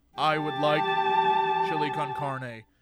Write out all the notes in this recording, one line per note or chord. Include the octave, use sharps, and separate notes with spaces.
G4 A5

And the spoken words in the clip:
I would like chili con carne.